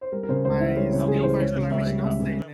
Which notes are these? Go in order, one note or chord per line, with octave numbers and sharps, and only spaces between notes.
C5
G3 A#4
A#4
C#3 C5
C#2 C5
E3 E5
G3 C#5
C#3 C#5
C#2 G#4
E3 C5
C#2 C#5
C#3
C#2 E5
G3
C#2 E5
C#3